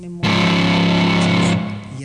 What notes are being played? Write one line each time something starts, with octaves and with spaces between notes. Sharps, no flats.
G#2 F3